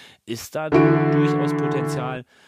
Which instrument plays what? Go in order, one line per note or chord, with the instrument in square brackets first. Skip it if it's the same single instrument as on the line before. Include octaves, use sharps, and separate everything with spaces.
[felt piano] D3 E3 F#4 D7